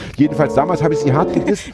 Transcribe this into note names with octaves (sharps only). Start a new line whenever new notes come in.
D3 A3 A#4 C#5
A4
G#2 C#3 F#3 C4 D4 F4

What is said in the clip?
Jedenfalls, damals habe ich sie hart gedisst.